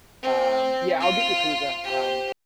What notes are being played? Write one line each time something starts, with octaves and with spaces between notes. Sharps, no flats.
C4
F4
G4 C5